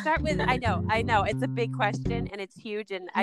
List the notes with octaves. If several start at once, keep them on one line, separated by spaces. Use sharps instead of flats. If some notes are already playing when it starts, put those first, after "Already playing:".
D2 D3
A#1 D#2 D#3 F#3
F#2 A#2 F3 G#3
D#1 D2 G2 G3
C3
G#1 C#3 F#3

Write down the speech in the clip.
start with I know, I know it's a big question and it's huge and I